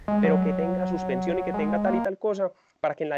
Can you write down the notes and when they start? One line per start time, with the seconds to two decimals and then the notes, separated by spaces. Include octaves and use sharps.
0.08 G#3
0.24 F#3
1.54 G#3
1.86 A#3